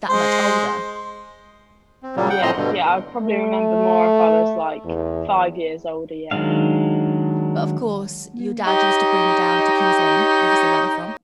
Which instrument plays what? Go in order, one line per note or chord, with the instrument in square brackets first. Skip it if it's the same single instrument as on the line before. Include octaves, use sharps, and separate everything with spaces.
[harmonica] G#3 C5
[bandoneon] C4
A#2 C#3 F#3 G3 A#3
F#5 G5
A2 F3 C4 D#5 A#5 C6
G2 B2 D3
[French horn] A3
E2
[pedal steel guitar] D#3 F#3 G#3 D4 F5
[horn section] D#4 G4 C#5 D#5